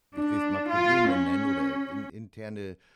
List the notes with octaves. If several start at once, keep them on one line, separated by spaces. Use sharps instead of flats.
D4
F4
C#4